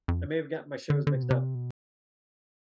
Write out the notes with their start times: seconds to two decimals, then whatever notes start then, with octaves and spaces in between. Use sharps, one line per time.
0.08 F2
0.90 D3
1.07 D3
1.15 C3
1.23 B2
1.31 C3
1.55 B2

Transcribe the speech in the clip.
I may have gotten my shows mixed up.